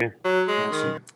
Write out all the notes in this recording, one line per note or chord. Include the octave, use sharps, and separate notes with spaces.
F#3
G#3
D#3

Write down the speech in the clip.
Eh. Eh sì,